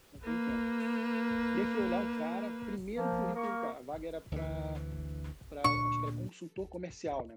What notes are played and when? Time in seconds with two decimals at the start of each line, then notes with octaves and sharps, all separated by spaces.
0.24 A#3 B4
2.97 F3 A#3
3.35 A#3 A#4 C#6
4.32 D2 E3
5.64 D2 A#2 D4 C#6